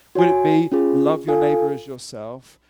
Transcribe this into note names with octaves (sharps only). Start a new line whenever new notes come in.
F#4 C#5 G#5
C#4 F4 G#4
F4 A4 F5 G#5